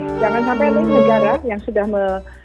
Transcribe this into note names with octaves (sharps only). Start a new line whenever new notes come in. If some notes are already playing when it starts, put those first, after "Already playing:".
Already playing: D3 G3 D4
A#4
D3 A3 C#4
C#5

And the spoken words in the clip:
jangan sampai ada negara yang sudah me,